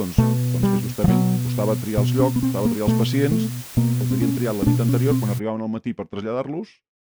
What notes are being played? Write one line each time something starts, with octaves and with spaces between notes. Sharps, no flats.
B2 A3
G3
F3
B2 F#3
B2
C#4
B3
C4
A#3
B2 A3
A3
B2 A#3
C4
C#4
C#4
B2 D4
C#4
C4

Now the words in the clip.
Doncs, doncs que justament costava triar els llocs, costava triar els pacients, els havien triat la nit anterior, quan arribaven al matí per traslladar-los,